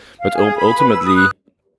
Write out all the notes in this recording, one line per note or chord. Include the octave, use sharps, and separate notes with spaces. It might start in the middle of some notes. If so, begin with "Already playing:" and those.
F5
G#4
B5
B4
E6
D#6
F#6